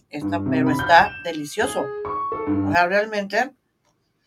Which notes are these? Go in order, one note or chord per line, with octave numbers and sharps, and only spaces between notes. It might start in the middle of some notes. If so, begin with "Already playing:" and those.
G2
C3
B5
G6
E7
G#4
C#6
A4
G2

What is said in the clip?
esta, pero está delicioso. O sea, realmente